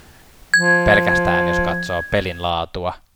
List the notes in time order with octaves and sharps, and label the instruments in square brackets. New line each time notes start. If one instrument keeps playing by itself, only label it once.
[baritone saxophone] F3 [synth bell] G#6